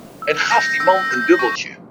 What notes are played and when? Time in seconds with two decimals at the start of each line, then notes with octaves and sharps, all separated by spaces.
0.22 E6
0.51 G6 A#6
0.80 E6
1.11 G6 A#6
1.39 C#6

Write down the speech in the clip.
en gaf die man een dubbeltje.